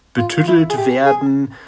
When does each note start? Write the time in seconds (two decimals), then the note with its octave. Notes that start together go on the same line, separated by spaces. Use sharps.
0.18 F4
0.39 F4
0.47 E4
0.70 G#4
0.77 G4
1.06 G#4